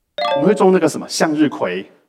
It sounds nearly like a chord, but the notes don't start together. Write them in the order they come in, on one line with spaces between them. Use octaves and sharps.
D5 F5 D6 A5 C#5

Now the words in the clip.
我们会种那个什么向日葵，